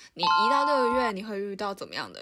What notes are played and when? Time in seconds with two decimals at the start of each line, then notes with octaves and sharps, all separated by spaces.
0.23 A5
0.27 C6
0.31 F6